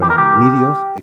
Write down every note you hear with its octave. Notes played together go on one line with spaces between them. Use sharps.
E3 G4
A#4
C#2 G4